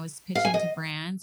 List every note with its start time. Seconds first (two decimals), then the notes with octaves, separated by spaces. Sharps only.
0.35 F5
0.45 G#5
0.54 D#5